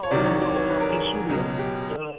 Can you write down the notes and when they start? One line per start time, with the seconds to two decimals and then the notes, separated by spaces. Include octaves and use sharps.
0.03 C#5
0.11 C2 C3 D#3 F#3 D5
0.25 C#5
0.40 D5
0.56 C#5
0.70 B4
0.80 A#4
0.89 G#4
1.29 C#2 B2 F#3
1.59 G4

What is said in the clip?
altında olan bir Suriye e,